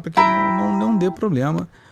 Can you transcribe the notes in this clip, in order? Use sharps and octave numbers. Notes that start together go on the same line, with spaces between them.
E4 G5 A#5 B5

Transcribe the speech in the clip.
para que não, não, não dê problema